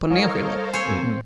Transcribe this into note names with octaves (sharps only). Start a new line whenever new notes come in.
G3 A4 A#4 C5 C#5 D#5 F5
A#3 C4 C5 C#5 G#5 E6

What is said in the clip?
på den enskilde. Mm.